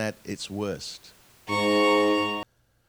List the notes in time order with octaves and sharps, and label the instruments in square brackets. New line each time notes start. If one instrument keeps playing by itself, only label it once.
[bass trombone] G#2 [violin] A#5 C#6